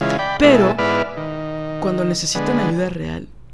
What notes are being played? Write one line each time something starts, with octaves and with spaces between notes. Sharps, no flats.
C#3 E3 G#3 F4
D5 G5 B5
B2 G#3 E4 A4
G#2 B3 E4 B4 D5 F6
D#3
D3 G#3 B3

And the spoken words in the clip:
Pero cuando necesitan ayuda real,